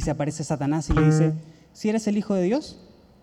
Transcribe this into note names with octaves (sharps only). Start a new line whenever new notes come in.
D#3
C#3
D#3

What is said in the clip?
se aparece Satanás y le dice, si eres el Hijo de Dios,